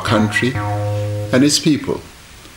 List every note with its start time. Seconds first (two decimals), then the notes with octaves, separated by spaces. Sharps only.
0.07 G#2
0.55 G#2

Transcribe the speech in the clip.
country and its people.